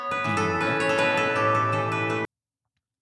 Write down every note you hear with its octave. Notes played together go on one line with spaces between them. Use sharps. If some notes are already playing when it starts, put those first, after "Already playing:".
Already playing: B3 C#5
B4
E3
A4
C#4 B4
C#5
A4
B2 B4
A4
A2 G4
A4
E3 A4
B4
A3 B4